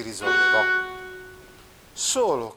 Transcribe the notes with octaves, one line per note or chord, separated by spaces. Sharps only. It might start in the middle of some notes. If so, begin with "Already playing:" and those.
F#4